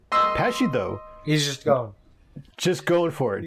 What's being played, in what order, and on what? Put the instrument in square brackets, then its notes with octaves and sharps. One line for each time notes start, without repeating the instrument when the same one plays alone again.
[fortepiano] D#5 C6 E6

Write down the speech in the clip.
Pesci, though, He's just going. Just going for it.